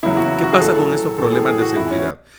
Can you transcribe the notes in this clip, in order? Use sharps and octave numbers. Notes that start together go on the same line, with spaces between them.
E2 C#3 F#3 E4
F#4
F#4
G#4
A2 F#3 A4
A2 E3 A4
G#4
G#4
F#4
G#2 E3 E4
C#4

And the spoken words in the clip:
¿Qué pasa con esos problemas de seguridad?